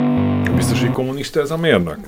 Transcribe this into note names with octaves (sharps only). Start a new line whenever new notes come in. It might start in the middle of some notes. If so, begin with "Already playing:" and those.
Already playing: D3 B3
G2
C3